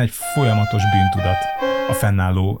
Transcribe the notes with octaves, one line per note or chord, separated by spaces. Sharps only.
F5
G5
D#5 G5
C#4 C5